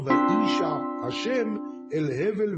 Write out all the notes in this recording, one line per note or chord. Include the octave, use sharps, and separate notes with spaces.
C4 D4 F4 C6 E6 B6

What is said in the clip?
ואישה השם אל הבל